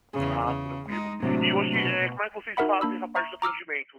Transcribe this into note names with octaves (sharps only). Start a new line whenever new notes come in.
E2 C#3 G#4
C#3
G#3 D#4
A2 C3 F#3 G#3 D4
B2
D#4 F#4 A#4 E5 F#5 B5
A#3 D4 B5 E6
E5 A#5 C#6
A#5 D6 E6 F6